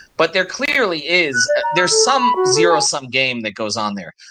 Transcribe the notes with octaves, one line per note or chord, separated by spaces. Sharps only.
F#6
D5
A#5
E6
A4
C#6
B5
F#4
A4
G#5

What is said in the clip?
but there clearly is uh, there's some zero sum game that goes on there.